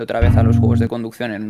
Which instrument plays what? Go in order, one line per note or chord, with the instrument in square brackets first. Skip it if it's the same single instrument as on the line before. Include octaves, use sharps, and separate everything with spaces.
[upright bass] F#2 A#2